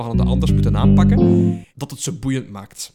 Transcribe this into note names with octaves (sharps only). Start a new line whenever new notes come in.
C2 B2 F#3
G1 G2 D3 G3
G1 G2 D3 G3
G#2 F3 A3 C4 F4